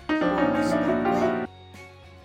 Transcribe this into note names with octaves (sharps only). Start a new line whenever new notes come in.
D#4
F3 C4 D4
C#4 D#4
A#2
C#4 D#4
F3
D4 E4
A#2 E4 F#4
F4 G4
F3
E4 F#4